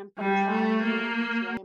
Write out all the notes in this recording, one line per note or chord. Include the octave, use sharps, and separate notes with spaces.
G3
A3
A#3